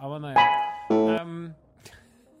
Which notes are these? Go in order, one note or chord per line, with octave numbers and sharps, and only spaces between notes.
G#5 B5
A2